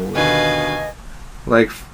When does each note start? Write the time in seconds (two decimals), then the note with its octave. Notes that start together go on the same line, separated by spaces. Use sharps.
0.15 D#2 B2 D3 B4 D#5 F5 G#5